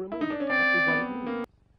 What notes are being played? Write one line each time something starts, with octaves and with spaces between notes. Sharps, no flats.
E4
D#4
D4
C#4
C4 D5
B3
A#3